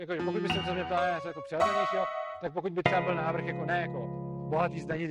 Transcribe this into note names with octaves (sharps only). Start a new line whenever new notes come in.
F3
E2 F#5 F7
C#5
D#5 E5 F#5 C#6
C#2 C#3 F3 B4 D#5 F5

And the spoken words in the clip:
jako, pokud byste se mě ptali něco jako přijatelnějšího, tak pokud by třeba byl návrh jako ne jako bohatý zdanit